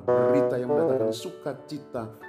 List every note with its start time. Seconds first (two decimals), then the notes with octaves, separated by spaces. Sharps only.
0.08 B2
0.69 D3
0.79 E3
0.88 C3
0.99 A2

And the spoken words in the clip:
berita yang mendatangkan sukacita